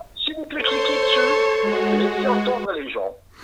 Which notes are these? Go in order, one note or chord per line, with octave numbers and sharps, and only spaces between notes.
A4 C5 C#5 C6
G#3 F#4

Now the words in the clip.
S'il vous plaît, cliquez dessus et laissez entendre les gens.